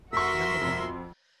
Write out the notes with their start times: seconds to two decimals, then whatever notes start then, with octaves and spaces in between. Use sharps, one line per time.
0.13 F1 F#4 A#4 E5 C6 C#6 E6 B6
0.61 F2